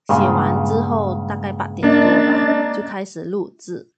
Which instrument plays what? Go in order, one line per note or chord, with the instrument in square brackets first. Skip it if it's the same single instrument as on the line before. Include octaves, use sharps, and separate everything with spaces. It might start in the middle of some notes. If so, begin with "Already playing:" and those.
[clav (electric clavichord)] G2 A#2 C#3 [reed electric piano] G#3 G#4 F#5
[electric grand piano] A#3 D4 [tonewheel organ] C#4 D#5 A6